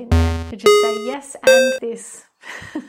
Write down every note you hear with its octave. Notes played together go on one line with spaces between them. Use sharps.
E2
G#4
C5